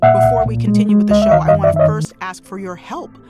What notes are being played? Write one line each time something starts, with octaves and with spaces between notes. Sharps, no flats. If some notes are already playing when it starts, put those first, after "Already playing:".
A#2 E5 F#5
C2
A#2
G#3
G#3
C#2 D#5
E5
D#3 D#5 F5
D#5 F5
F#2
D5 E5
D#3 E5
C#5 D#5